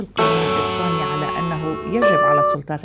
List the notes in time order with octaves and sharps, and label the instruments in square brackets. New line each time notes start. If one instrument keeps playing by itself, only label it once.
[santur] A3 [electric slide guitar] F#4 C#5 E5
[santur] D5